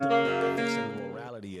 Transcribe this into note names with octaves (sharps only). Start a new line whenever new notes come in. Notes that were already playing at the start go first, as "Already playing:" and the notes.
Already playing: C#3
A#3
F#2
A#3
A#3